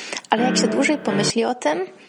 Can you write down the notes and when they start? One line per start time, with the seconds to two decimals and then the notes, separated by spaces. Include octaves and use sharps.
0.37 F#2 D#3 F#3 A3
1.08 D3 F#3 A#3 D4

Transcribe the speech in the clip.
ale jak się dłużej pomyśli o tym,